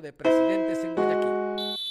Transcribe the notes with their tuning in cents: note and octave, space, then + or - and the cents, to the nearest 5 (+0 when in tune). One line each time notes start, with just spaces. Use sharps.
E4 -30 C5 -30
G#3 +0 F#4 +0